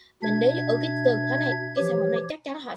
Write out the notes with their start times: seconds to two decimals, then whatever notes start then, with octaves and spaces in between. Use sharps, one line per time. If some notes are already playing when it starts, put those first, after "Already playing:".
0.23 B2 D4 E5 G#6
1.77 E3 F3 G4 C#5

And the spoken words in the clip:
Mình nếu như ở cái từ khóa này, cái sản phẩm này chắc chắn họ